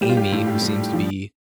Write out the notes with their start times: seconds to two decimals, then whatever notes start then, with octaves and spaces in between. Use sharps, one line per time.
0.01 G3 G4
0.09 F4
0.17 G4
0.32 A2
0.47 G4
0.62 G3
0.93 F3